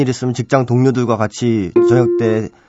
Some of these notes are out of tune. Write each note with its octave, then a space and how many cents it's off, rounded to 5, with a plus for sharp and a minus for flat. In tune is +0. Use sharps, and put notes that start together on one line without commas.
F4 +0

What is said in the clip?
일 있으면 직장 동료들과 같이 저녁 때